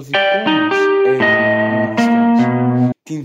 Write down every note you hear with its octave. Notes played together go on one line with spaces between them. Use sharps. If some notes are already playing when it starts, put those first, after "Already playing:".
D5 G5
D#4
G4
A2 D#5
A#3
B2